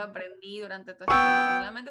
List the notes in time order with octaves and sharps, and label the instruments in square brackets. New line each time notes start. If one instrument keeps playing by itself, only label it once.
[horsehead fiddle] B3 G5 [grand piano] C#6 E6